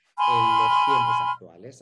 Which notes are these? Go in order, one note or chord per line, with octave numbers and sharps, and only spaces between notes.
G#5 B5 C6 F6